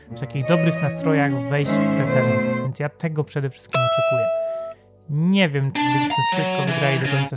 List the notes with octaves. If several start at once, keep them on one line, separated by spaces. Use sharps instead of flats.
A#2
E3 C#5 D#5
C#4
G#2 D#3 G#3 C#4 C5 E5
B2 A3 C5
E5
D4
A#5
F#3
E3
C#3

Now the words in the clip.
w takich dobrych nastrojach wejść w presezon. Więc ja tego przede wszystkim oczekuję. Nie wiem, czy gdybyśmy wszystko wygrali do końca